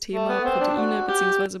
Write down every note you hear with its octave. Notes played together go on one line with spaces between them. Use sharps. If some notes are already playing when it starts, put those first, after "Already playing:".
A3
B3
C4
D4
F#4
G4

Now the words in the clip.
Thema Proteine bzw.